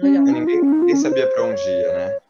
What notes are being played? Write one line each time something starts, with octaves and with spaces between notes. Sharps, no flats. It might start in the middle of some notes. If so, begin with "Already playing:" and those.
C#4
C#4
D#4
F4
C#4
D#4
F4
C#4
D#4
C5
C#5